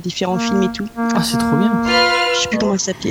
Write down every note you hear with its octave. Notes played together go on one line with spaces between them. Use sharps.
A#3
A#3
A#3
F4 B4 F6